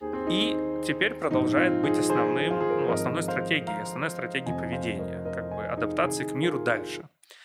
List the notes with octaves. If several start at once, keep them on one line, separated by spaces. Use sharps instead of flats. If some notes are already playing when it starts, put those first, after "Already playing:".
Already playing: D#2 D#3 G#4 C5
C4
D#4
C4
A#1 G#2 F3 D#4
C4 F4
D#4 G#4
G#4 C5
F4
G#4
A#4
C5
G#1 G#2 F3 A#4 D#5
C5 F5
F5 A#5
F1 F2 F3 D#5 G#5
C5 F5
A#4 D#5
A#4 D#5
D#5 G#5
D#4 G#4
C2 C3 D#3 D#4 G#4
F4 A#4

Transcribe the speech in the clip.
и теперь продолжает быть основным, ну, основной стратегией, основной стратегией поведения, как бы адаптации к миру дальше.